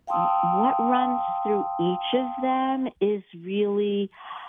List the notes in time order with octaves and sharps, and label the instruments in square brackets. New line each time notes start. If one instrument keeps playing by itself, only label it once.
[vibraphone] F5 G5 A5 C6 D#6 E6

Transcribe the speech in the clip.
what runs through each of them is really